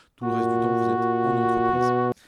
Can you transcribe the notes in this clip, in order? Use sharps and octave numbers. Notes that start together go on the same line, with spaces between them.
A#2 F#4
A#2
B2